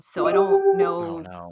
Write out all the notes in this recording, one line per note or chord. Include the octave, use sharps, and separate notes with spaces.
F4
D#5
G4